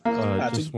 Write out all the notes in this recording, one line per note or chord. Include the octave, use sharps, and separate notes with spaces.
A#3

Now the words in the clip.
Uh, Ah, just two.